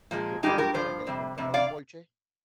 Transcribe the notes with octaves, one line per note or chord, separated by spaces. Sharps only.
A#2 F3 G#3
G2 F3 G#3 D#4 G4
G4 A#4
G2 F3 C5
F2 C3 G3
F2 C3
D5 F5